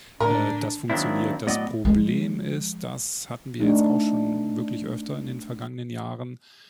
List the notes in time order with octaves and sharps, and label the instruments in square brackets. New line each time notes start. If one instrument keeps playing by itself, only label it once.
[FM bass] A2 [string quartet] D3 D4 [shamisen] A#4
[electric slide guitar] D#3 F#3 A#3 C4 D4 E4
A2 F#3 B3 D5 D#5
[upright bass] F3 G#3
[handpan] A3 D4 D#4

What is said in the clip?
äh, das funktioniert. Das Problem ist, das hatten wir jetzt auch schon wirklich öfter in den vergangenen Jahren,